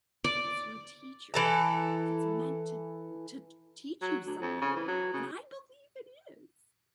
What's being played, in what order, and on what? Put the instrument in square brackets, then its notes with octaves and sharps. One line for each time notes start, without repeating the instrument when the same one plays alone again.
[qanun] D5
[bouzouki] E3 A4 A#5
[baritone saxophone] F#3
D2
F2
C#3
E3
F#3
C#3